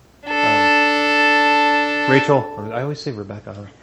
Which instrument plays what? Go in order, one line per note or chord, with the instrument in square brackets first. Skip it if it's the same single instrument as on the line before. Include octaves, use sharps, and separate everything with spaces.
[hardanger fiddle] D4 A4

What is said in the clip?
Um, Rachel. Rachel, I always say Rebecca, huh?